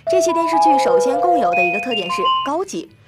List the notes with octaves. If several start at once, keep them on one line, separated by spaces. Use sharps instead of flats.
E5
B5
G#5
C5
B4
F5
D#7
F7
C6
F#7